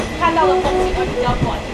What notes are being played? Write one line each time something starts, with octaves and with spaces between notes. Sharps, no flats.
D#4
E4
F#4
F#4
F#4
G#4
B4